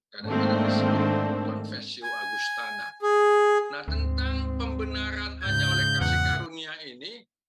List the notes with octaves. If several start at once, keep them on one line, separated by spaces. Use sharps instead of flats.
G#2 D#3 A3 A#3 C4 D4
G#5
G#4
D2 G#2 C4
G#2 C#3 G6
E2 F#5